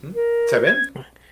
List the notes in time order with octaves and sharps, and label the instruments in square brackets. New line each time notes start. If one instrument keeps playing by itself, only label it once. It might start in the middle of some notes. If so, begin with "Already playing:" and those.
[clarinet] A#4
[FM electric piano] G#6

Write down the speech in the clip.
¿Se ven?